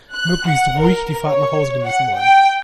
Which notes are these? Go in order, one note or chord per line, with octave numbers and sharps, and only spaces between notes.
F#6
F#5
A#4
C#5
F#5
G5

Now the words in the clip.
möglichst ruhig die Fahrt nach Hause genießen wollen.